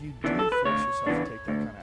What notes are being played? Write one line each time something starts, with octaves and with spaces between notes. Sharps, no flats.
C#3 E3 B3 D4
A4
B4
D2 C#5
C#3 E3 B3 D4
D2